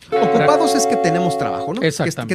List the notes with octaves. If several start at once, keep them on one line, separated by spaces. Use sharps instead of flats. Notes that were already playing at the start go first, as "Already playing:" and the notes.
C#4 F#4 A4 F5 F#5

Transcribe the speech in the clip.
Ocupados es que tenemos trabajo, ¿no? Que- Exactamente.